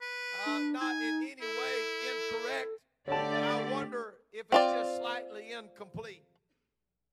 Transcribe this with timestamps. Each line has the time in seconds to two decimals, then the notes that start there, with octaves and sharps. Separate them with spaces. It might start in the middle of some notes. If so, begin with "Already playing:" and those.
0.01 B4
0.46 D4
0.81 D#4 G#5
1.42 E4 A4
3.08 D3 A3 D4 G4 C#5 D5 A5
4.52 C4 F4 D5